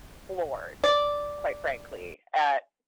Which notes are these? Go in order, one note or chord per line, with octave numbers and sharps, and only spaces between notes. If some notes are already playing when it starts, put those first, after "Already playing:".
D5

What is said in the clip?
floored, quite frankly, at